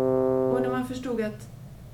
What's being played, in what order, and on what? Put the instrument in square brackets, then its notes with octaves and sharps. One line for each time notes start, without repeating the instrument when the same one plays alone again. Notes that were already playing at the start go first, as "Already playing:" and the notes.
Already playing: [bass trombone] C3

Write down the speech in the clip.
Och när man förstod att